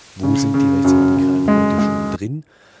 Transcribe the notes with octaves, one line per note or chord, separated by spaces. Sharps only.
C#3
C#3
F#2
F#2
G#3
G#3